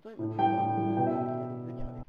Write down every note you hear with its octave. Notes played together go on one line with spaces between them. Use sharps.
A2
G3 G5
A2
G3
B2 G5
E5